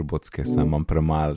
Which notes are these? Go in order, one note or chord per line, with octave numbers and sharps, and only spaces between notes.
B2 D3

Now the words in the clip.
robotske, sam imam premalo